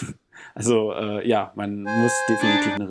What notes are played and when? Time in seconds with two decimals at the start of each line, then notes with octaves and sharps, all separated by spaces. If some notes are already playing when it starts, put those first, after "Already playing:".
1.86 C5 G#5
2.40 D4 D#4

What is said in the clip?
also äh, ja, man muss definitiv eine